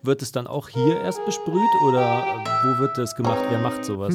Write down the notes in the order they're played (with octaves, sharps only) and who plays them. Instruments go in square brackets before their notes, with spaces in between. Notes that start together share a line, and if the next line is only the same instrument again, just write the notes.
[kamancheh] A#4
G#4
A#5
G4
[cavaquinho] E5
[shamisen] G#3 A#5 [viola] C4 D#4 [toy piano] B4 G5 [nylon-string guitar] C#5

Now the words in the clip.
Wird es dann auch hier erst besprüht oder äh, wo wird das gemacht? Wer macht sowas?